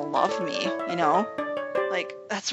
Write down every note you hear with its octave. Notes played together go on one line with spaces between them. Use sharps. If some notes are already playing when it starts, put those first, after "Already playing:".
Already playing: E4
D5
A4 C#5
C#5
D5
E4 C#5
E5
F5
A4 C#5
D#5
D4 D5
C#5
G4 C5 D5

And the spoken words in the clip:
love me? You know? Like, that's